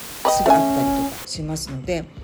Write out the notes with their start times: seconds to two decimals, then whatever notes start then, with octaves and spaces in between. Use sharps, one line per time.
0.25 B4 D5 D#5 G5
0.46 A3 C#4 G#5